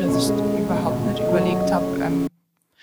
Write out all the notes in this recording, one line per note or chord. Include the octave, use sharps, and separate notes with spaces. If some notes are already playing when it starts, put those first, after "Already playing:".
Already playing: A3 C#4 C#5
B2
G#3
G#3
G#3
B2
B2
B2
A3 D#5
F#3
C#5
F#3
C#3 D#5
A3 C#5
C#3
C#3